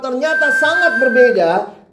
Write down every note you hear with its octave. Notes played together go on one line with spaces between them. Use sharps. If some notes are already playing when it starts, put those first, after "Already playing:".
G6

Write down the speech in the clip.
ternyata sangat berbeda